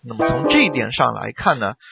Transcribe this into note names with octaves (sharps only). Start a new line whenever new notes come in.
E4 B4 D#5 G5 C#6
D4 D#4 F#4 G#4 C5 D5